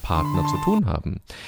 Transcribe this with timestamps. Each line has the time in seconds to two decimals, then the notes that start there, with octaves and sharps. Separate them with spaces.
0.14 D3 C6
0.25 B5
0.34 A5
0.45 C6
0.55 A5